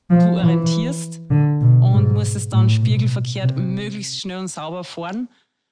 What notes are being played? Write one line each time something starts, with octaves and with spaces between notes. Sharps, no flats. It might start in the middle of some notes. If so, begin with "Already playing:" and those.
F3
E3
D3
B2
G#2
A2
B2
C3